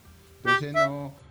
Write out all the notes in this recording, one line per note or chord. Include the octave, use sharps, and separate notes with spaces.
G4
E5